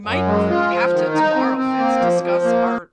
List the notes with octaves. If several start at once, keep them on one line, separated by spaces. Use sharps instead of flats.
F#2
G#3
F4
F3
D#3
D#4
C4
C4
A#3
F3
F3
A#3